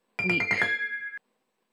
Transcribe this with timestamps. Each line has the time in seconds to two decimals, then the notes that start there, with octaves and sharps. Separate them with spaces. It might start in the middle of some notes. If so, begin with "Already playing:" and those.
0.19 D7
0.30 D7
0.40 C7
0.51 C7
0.62 G#6